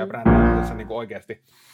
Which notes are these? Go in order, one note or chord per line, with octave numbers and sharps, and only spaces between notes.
A#1 A#2